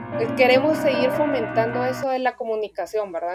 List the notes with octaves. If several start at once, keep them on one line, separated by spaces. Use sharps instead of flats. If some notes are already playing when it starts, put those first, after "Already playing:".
Already playing: G#1 A#2
A#2 D4
C#4
A#2
A#2 D4
C2 D#4
C2 D4
B1 D#4
B1
B2
B1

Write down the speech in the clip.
pues, queremos seguir fomentando eso de la comunicación, ¿verdad?